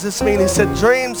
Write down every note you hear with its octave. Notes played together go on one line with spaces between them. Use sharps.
C#2 C4
E2 C#5
C#3 G4
G#1